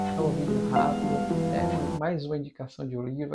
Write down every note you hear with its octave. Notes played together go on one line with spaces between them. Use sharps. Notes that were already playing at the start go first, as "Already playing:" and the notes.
Already playing: G2 F#5
E3
G#3
B3 F5
G2
E3
F2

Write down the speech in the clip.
É um vídeo rápido, é mais uma indicação de um livro.